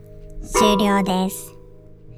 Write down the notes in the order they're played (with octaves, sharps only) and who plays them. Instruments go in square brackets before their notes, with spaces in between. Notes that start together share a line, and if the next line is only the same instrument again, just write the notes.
[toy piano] E4 G4 G#4 B4 B5 C6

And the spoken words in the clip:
い、終了です。